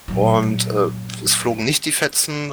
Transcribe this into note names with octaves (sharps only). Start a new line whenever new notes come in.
A#2 F#3